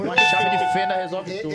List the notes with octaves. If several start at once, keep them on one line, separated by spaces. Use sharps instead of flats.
F#5 A5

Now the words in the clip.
Uma chave de fenda resolve E- tudo.